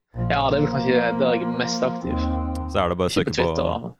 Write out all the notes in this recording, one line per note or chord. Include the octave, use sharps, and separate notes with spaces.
A#1 F3
F3 A#3
D#2 C4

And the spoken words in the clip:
Ja, det er vel kanskje der jeg er mest aktiv. Så er det bare å søke på.